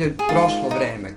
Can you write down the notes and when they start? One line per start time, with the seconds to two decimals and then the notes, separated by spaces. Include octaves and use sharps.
0.19 G#4
0.29 G#2 D#3 G#3 F4
0.71 D#4